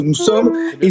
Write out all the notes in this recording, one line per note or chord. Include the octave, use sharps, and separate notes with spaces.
F4
A#4
C5
E4